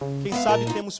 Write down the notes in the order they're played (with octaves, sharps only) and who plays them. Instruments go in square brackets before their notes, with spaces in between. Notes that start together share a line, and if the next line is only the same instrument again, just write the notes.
[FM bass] C#3
[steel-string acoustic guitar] G#3 E5 F5 [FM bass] B3
[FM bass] A#2 [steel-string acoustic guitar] A#4 A5
[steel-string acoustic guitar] D#4 F4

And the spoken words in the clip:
Quem sabe temos